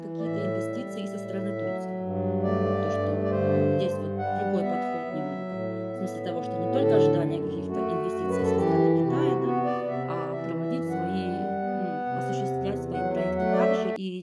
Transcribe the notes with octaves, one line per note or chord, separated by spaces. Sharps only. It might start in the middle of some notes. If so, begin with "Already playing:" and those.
Already playing: E3
D5
A2 E5
G3
A2
F#3
G2
A3 D5
G2
D5
D3 C5
G2
G3 F#5
B3 E5
F#3
A2
B3
A2
G4
D3 A4
F#2
A3 F#4
F#2
B4
A4
E3 G4
C3 G4
F#4
E4
F#4
B3 F#4
D5
C3 E5
D5
E3 E5
E5
F#2
F#5
G3
B3
C3
E2
F#3 F#5
E5
A3 F#5
D5
E5